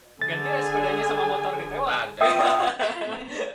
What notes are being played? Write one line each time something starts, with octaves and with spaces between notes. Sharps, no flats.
D3 G#4 G#5 A6
F4 E5 G5 D#6